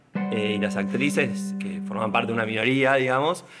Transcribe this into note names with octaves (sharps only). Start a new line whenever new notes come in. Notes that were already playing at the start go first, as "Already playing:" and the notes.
G3 B4 C5 D5 F#5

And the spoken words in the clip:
y las actrices, que formaban parte de una minoría, digamos,